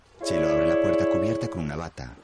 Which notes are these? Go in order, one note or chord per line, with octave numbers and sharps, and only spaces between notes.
E4 G#4 C#5 D5